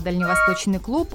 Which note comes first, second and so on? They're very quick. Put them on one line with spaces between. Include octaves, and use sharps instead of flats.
F6 D#5 C#6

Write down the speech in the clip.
дальневосточный клуб